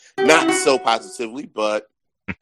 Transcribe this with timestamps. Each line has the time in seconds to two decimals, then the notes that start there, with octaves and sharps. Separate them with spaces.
0.18 G4
0.25 D5
0.33 F#5
0.41 E4
0.48 F#4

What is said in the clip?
Not so positively, but